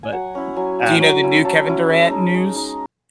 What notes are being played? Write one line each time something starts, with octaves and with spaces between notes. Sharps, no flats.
G#5
F#3 F#5
C#4 E4
F#3 G#5
C#4 E4
F#3
C#4 E4
F#3 A5
C#4 E4
G#3
D#4
G#3
D#4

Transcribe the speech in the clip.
But um, do you um, know the new Kevin Durant news?